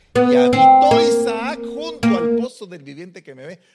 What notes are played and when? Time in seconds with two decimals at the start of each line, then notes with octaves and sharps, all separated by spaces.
0.15 B3
0.53 C4
0.91 A#3
2.03 A#3